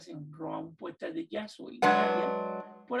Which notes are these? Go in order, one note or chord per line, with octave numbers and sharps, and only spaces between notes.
F#3 G#3 D4 B4 F#5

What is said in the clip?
se honró a un poeta de Yaso en Caria, por